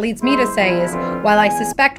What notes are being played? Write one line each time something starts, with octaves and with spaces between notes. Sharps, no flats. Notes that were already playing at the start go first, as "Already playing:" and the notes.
G3 G#3 E4 C5
B2 F3 G3 G#3 E4
F2 D3 E3 G3 F4
E2 G#5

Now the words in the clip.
leads me to say is while I suspect